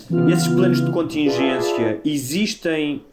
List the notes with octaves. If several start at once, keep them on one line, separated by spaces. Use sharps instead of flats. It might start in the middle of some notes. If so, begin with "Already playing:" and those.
C#3 E3 B3 F4 F6
F4 G#4 B4 D5 E5 A5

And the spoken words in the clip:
Uhum. Esses planos de contingência existem.